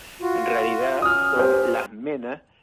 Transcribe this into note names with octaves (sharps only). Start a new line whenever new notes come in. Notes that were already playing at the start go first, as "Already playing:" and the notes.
F4 F#4
C#4 D#6 F6
G4 C5